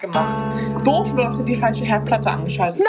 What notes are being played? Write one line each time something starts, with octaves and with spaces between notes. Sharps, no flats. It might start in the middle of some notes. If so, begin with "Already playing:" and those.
C#2 A3